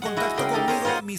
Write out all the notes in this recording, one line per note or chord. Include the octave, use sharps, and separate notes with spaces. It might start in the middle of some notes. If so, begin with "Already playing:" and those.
G#3 F#5
E4 F#4 D#5
C#3 A#4 G5 C6
D#4 G4 A4 A#4
A#4 C5 C#5
F4 G#4 C5 D#5 F#5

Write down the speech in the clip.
contacto conmigo. Mi